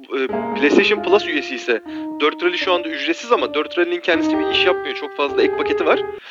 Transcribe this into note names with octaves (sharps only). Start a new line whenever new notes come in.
G#3
A#3
G#3
G#3
G#3
F4
F4
D#4
D4
D4
D#4
G4
G4
G4
G#4
G#4
G#4
G4
G#4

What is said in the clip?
e, PlayStation Plus üyesi ise 4 Rally şu anda ücretsiz ama 4 Rally'nin kendisi bir iş yapmıyor. Çok fazla ek paketi var.